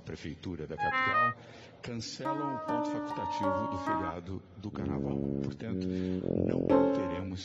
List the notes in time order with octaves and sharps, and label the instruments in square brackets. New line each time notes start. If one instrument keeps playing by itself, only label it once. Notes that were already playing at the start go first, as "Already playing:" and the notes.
[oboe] G#5
C4
D#5
[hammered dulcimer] D#4
D4
A#5
C#4
D#4
[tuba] C#2
F#2
F1
[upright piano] C#4 A4 C5